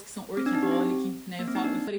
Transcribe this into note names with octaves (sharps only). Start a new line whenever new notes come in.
C4
D4
D#4
G4
C4
A#3
C4
D#4
D4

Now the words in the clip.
que são workaholic, né? Eu, falo, eu falei